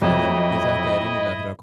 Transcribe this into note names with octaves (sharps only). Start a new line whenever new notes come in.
F2 F#3 E4 D#5